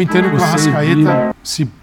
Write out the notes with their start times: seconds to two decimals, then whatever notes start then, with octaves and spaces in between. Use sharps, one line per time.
0.08 G#3 D#4 E4 A4
0.21 G#4
0.24 F#4
0.40 G#4
0.53 E4
0.57 F#4
1.07 A3 C4 E4 F#4 C5 D#5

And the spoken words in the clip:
entendo que o Arrascaeta, se,